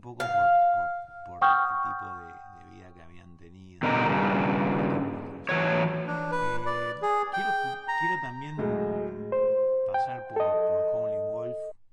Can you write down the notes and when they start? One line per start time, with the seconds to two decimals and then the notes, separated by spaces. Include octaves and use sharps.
0.20 F5
1.41 F#5 G5 C#6 D#6 F6 G6
3.83 B2 D3 G3 D#4 A4 A#4
4.08 G2 C#3
5.49 E3 F#3 C#5
6.07 D4
6.31 B4
6.66 D5
7.02 G#4
7.33 G5
7.88 A#5
8.58 D2 A2 F#3 G#3
9.32 C5
9.94 G5
10.36 A4 D#5